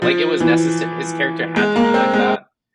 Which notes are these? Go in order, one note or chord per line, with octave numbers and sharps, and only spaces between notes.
F3
E3
G#3
A#3
C4
G#3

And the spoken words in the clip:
Like it was necessary, his character had to be like that.